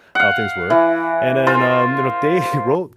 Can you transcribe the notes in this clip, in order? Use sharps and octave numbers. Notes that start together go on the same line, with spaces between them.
F5 F#5
E3
F4 A#4 C5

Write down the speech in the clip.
how things were. And then, um, you know, they wrote.